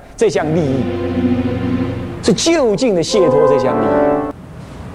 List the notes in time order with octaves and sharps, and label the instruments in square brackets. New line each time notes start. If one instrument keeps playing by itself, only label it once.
[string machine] F#2 A#2 B3 C4 F4
[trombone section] B3 G#4 B4 C5
D3 G3 A3 C#4 D4 F#4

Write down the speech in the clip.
这项利益，是就近的解脱这项利益。